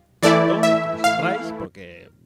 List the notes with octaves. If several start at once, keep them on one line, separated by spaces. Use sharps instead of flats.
E3 A3 E4 D5
E5
F5